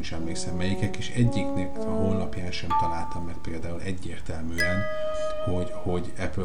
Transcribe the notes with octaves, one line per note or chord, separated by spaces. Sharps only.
F#3
C#4
A3
A5 D6
D#5 G#6 B6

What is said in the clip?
is emlékszem melyikek, és egyiknek a honlapján sem találtam meg például egyértelműen, hogy, hogy Apple